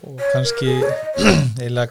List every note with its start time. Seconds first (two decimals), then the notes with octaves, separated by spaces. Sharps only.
0.19 C#5
0.44 A#4
0.66 G#4
0.82 C#5
0.90 D#5
1.14 C#5